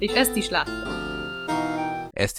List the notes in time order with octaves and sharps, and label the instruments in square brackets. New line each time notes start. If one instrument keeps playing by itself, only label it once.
[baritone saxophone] B3 [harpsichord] C4 A4
[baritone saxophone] A2 [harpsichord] F4 [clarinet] F6
[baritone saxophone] D2 [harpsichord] C3 F3
[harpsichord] B2 E3 A#4 [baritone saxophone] D#4 [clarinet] F5
[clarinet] G5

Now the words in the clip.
és ezt is láttam. Ezt